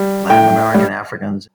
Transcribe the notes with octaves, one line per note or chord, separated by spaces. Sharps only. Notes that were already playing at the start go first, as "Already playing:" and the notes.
Already playing: G3
A2 G5
G3